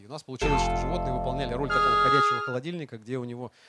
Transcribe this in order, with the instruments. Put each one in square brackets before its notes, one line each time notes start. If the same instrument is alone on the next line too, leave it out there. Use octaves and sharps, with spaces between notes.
[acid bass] F1 [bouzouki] F4 A4
[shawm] G#4 [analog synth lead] F6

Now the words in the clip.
И у нас получилось, что животные выполняли роль такого ходячего холодильника, где у него